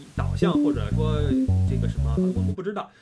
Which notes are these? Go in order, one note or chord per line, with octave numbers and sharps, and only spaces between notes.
F#1
F3
D4
F1
A#1
E1
C4
F#2
A1
C#2
F#3
F#2